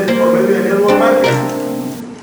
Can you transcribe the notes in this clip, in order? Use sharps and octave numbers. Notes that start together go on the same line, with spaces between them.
A#3 C5
C4 D4
C3 D4 A#4